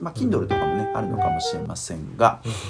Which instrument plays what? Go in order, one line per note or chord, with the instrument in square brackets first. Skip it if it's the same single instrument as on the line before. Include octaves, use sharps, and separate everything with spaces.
[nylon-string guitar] G4
[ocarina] F#5
A#4